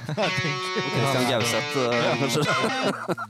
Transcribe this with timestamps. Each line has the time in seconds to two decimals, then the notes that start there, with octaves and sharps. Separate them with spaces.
0.23 F#3
1.41 D3
1.92 A#2
2.45 B4 C6
2.69 C4